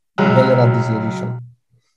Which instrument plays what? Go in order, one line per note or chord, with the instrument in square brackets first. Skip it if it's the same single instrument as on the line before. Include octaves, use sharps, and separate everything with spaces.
[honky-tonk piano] C#2 F#3 G#3 A#5 E6 F#6